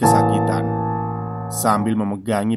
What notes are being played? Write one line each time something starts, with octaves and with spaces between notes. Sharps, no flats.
A1 A#3 G#5 A5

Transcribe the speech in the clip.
kesakitan sambil memegangi